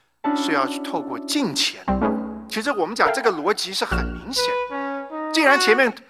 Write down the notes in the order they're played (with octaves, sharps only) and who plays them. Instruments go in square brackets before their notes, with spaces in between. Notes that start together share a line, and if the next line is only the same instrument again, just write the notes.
[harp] C#4 D4 E4 F#4 F#5 A5
[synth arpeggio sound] C2 G3 C4
A3 C#4 D#4 G#4 B4
D#6
A4 A#4 E5 F5 G5
F#5
A#1 F#4 F6 E7
[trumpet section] B4
C#4
D#4
F#4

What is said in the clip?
是要去透过敬虔。其实我们讲这个逻辑是很明显。既然前面